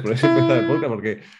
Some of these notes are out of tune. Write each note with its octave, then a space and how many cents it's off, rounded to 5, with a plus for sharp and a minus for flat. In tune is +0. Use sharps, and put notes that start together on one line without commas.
E4 +15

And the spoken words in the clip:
Por eso he empezado el podcast, porque